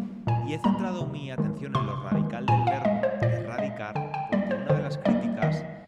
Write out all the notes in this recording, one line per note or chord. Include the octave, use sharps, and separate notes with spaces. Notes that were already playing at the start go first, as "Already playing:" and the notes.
Already playing: G3 A#3
A#2 G#5
G3 A#3 A#5
C3
D#3 G#3
C3 C6
D#3 G#3
A#2 G#5
F5
G#3 D#5
C5
A#2 D5
G#3 D#5
D3 G5
G5
G3 A#3 D5
C5
D3 C5
G3 A#3 D5
D#3 D#5